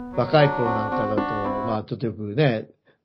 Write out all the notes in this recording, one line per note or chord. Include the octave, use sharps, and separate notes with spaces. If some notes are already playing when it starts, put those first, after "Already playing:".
Already playing: B3
F#3
D4
C4 F#4
C4 F#4
D4 F#4
C4 E4